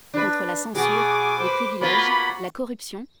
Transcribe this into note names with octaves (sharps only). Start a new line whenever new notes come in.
D4 B4
B2 F#4 G#4 G#5 D6
B4 C5
A#3 B3 F4 F#4 B5